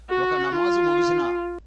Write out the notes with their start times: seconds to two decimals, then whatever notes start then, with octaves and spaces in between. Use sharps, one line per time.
0.10 F#4
0.55 F4